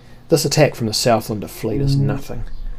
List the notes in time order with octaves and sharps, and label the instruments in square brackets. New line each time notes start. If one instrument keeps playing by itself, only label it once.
[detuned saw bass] C#3